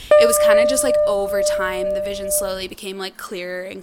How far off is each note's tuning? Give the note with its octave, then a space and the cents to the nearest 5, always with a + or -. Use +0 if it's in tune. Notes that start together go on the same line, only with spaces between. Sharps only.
D5 +35